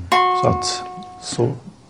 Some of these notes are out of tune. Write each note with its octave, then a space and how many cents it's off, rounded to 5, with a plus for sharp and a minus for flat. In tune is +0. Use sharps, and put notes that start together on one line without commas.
F#4 -25 C6 +0